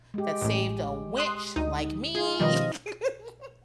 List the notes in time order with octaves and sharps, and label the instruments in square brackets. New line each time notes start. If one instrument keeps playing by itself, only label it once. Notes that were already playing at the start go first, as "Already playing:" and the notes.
[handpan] G#3 G4
[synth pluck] A1 A2
C6 D#6 F#6
D2 D#4 D#6
[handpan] F4 [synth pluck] G#4
[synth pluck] B2 D#3 G3 [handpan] F3 D#5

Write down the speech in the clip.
that saved a winch like me.